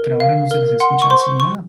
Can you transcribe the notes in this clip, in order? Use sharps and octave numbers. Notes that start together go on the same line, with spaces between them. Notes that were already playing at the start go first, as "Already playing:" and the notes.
Already playing: A#4
F5
A#4
F#5 C6
C#6
C5 C6
C#6